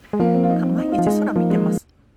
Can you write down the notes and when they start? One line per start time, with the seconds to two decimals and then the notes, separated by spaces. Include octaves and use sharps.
0.13 G#3
0.20 F3 A#3
0.34 C4
0.43 F4
0.50 D#4
0.63 C4
0.78 D#4
0.92 F4
0.98 F3
1.07 G#3 D#4
1.36 F3 A#3
1.50 G#3